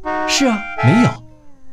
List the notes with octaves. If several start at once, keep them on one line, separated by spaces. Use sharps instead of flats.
D#4 F#4
F5 G5
A4 E5 F5 G5 G#5